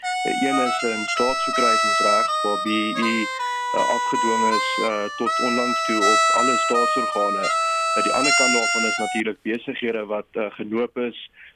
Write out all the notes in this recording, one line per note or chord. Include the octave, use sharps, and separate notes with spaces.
F#5
D#5
E5
F5
F5
E5
E5
D#5
D#5
C#5
C5
B4
B4
B4
C5
D5
E5
E5
E5
D#5
D#5
F5
E5
F5
F5
F#5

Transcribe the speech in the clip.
een is 'n staatsverkrygingsreg waar BEE uh, afgedwing is uh tot onlangs toe op alle staatsorgane. Uh, die ander kant daarvan is natuurlik besighede wat uh, genoop is